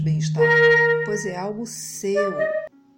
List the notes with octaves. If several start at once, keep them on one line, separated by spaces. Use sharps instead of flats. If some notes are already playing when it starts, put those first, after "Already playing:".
Already playing: D#3
A#4
D5
D#5